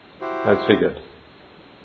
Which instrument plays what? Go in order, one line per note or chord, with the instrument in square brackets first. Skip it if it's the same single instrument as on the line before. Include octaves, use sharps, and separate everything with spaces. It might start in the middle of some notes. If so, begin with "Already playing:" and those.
[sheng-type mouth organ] E4 F#4 G4 C5